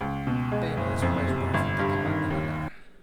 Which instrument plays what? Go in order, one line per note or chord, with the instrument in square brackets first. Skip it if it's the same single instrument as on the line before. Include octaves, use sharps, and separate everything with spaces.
[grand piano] C#2
B2
G#3
F#1
F2
C3
G1
G2
D#3
D#2